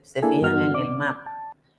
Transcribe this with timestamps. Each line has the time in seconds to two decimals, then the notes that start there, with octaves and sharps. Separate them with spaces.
0.23 A#3 D4 E4 G#4 A4 G#5
0.42 G2 E3 B3 F#4 F#5 F6
0.74 D5 D6
1.26 A5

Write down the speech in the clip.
se fijan en el mapa,